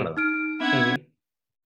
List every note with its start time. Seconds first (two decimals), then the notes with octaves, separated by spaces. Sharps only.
0.17 D#4 F6 D7
0.60 B3 C4 D4 E5 F#5 G#6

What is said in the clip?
m'agrada. Sí, sí.